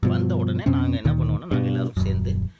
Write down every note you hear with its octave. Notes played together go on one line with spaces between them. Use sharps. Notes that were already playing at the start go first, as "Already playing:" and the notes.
G2 B2 F3
F2 B2 C4 C#4
D2 A#2 D#3
G2 B2
D#1 F#2